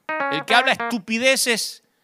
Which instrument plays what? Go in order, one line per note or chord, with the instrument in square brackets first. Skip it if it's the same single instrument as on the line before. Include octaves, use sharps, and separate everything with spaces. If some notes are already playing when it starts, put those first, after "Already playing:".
[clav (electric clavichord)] D#4
C#4
C4
A#3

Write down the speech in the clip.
el que habla estupideces